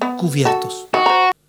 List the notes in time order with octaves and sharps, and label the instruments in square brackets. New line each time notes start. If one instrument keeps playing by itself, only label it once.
[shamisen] B3
F#4 A4
[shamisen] D#3 [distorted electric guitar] F#4
[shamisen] C5 A#5